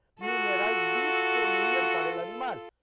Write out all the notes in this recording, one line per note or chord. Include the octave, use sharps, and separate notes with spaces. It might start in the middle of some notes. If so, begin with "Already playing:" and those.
F4 F#4 A4